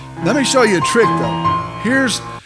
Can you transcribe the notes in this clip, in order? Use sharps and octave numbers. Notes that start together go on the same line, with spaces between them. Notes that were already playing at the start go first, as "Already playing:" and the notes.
Already playing: C2
C3 E3
F1 A#5
C6
E2 E3 C6
A#5
A#1 C6
A#2